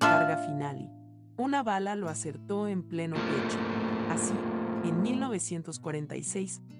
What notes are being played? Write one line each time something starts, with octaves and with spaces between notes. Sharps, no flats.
D4 F4 E5
F3 A3 A#3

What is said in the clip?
carga final. Una bala lo acertó en pleno pecho. Así, en 1946,